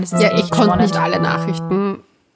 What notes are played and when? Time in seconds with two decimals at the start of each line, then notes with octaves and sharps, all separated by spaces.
0.12 F3 E5
0.31 F3
0.50 E3 D#5
0.62 F3
0.73 E3
0.88 E3 D5
1.08 E3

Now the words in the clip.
Das ist Ja, echt ich konnte nicht alle Nachrichten.